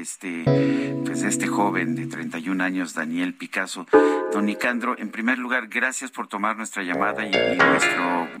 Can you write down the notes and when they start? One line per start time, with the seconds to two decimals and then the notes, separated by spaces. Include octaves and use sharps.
0.47 C#3 B3 E4
3.93 D4 E4 F#4 A4 C5 D#5
6.94 C#2
7.33 A#1 C#5 F5
7.59 C#2 D#3 E3 G#3 A#3 C#4
7.81 D4 E4 F4